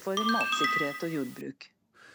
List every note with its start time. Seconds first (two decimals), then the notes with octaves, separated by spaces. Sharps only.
0.17 D6
0.29 G6
0.41 E7
0.52 D#6
0.64 B6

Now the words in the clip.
for matsikkerhet og jordbruk.